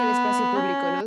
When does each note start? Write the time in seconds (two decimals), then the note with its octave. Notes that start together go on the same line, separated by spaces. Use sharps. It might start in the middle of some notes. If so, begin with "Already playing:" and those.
Already playing: B3
0.56 C#4